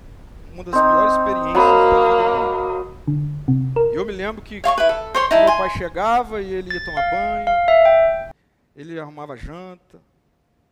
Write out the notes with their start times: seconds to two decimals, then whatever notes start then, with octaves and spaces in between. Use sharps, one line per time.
0.73 C4 D#4
1.55 F#3 A#3 B5 D#6
3.08 D3
3.48 C3
3.76 A#4
4.64 C#5 F5 C6 C#6
4.78 E4 B4
4.89 A4
5.14 C5 C#5 C6
5.31 D#4 E4 A5
5.47 G#5 C6
6.70 A6
6.97 F5
7.47 F5
7.68 E5
7.85 G5